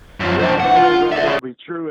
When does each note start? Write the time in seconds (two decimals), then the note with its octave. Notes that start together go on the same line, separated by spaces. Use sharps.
0.20 F#2 F3
0.40 D4 C5
0.60 F#5
0.76 F4
1.12 D5 E5
1.25 G#4 C#5